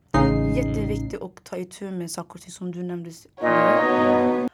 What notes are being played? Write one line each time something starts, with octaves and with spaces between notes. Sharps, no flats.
A1 C#3 G#3 D#4 C7
A#2 D#4 C#5 D#5
B2 B3